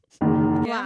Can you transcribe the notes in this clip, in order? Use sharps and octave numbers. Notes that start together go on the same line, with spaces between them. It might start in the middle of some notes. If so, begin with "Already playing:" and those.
F#1 E2 D#3